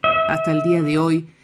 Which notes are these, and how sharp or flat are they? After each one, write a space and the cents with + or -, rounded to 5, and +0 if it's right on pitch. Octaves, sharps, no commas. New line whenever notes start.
E5 -25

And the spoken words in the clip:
Hasta el día de hoy